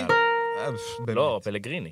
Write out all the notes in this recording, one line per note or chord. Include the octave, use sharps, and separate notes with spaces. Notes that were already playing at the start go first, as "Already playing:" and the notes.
A#4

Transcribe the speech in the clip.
אה. לא, פלגריני.